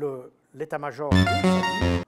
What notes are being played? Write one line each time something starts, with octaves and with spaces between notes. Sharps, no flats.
F#2 A6
F5
F#3
A#5
F2